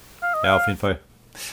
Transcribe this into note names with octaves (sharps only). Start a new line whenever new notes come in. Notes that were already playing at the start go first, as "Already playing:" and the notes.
F5
D#5
F5